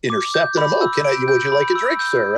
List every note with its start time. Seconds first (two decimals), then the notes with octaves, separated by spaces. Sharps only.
0.10 D6
0.34 G6
0.57 B5
0.81 E6
1.04 D7
1.28 G6
1.52 B5
1.75 E6
1.99 G6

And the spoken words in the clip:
intercepting them. Oh, can I? Would you like a drink, sir?